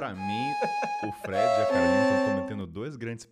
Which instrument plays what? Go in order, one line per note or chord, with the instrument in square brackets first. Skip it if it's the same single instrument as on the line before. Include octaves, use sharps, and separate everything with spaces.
[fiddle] G#5
[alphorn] C#5 [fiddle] E5 F5
[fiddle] C4 A5